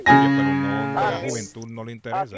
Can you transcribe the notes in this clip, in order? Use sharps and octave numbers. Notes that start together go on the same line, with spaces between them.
C#3 G#4 G#5 A#6